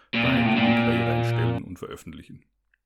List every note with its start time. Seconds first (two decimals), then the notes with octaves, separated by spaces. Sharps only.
0.14 A#2
0.24 C3
0.35 A#2
0.45 A2
0.56 A#2